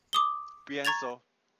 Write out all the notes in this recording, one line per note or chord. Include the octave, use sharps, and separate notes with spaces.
D6 D#6 G7
A#5 C#6 G#6 A6 F7